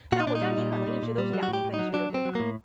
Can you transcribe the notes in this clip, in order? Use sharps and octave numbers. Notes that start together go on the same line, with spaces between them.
A#2 F#4
D#4
A#2 D4
D#4
G3
A#2
G3
A#2
A#2
G3
F#3
F#4
A2
G4
A2
D#4
F#3
F#3 D4
F#3 C4
F#3
A2 A#3